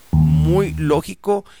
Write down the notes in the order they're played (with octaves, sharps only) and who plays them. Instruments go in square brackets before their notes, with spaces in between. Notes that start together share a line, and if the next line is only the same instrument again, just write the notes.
[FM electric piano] D#2